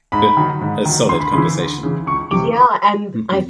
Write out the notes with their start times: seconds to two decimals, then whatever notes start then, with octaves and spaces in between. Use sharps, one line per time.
0.12 G#2 B5
0.37 D#3 F#3
0.61 G#2
0.85 D#3 F#3
1.09 D2 C6
1.20 B5
1.33 C#3 E3 C6
1.58 D2
1.83 C#3 E3
2.06 C#2 C#6
2.31 C3 E3 G3 D6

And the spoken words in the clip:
but a solid conversation. Yeah, and I Mhm.